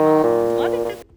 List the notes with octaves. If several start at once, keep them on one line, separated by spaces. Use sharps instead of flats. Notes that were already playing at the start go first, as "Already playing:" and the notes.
Already playing: D#3
A#2
A#2